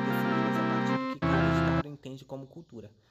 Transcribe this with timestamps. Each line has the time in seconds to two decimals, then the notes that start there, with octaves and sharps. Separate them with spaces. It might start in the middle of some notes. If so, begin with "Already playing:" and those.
Already playing: C3 G3 A#3
0.10 F4
0.25 F4
0.32 E4
0.55 E4
0.89 C4
1.22 E2 C3 E3 C#4
1.32 G4
1.40 F4
1.56 F4